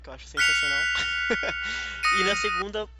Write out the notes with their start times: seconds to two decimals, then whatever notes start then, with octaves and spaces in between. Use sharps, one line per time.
0.37 F6 F#6 B6 C#7 F7
2.03 D#6 A#6 C#7 D#7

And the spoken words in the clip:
que eu acho sensacional. e na segunda,